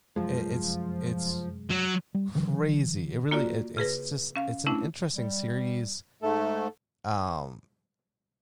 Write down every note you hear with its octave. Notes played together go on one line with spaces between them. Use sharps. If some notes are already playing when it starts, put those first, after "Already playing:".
F1 F#2 F3 G#3
F#3
G3
D3 E3 F#3
A#3 F4 F#4 D5
C#3 G#4 B4 A#6
C#4 F5
A3 C#4 D4 E4
G3
G#2 A3 A4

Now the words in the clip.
it, it's it's crazy. It really it, it's just it's an interesting series. Um,